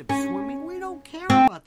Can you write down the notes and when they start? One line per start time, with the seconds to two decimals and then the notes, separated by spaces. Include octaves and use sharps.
0.09 C#4
1.30 C4